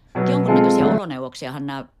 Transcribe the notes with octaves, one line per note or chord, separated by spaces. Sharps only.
B2 F#3 B3
G#3 C4 F4 A4
D3 F#3 A3